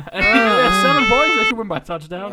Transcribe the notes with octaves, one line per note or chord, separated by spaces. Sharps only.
F#4
G4
G#4
A4